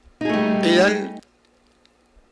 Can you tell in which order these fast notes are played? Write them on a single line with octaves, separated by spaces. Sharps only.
D#4 G#4 A3 G3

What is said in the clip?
إذا